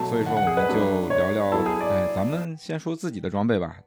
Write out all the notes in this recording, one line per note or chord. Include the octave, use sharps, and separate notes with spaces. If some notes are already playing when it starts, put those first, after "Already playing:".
Already playing: B2 F#3 A3 A5
F#5
F#5
G#4
B4
F#3 A3 D4
C#5
F#3 B3 E4 A4
G#4
D5